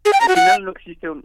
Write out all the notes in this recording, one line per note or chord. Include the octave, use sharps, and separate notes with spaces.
G#4
G5
A#5
F#4
F#5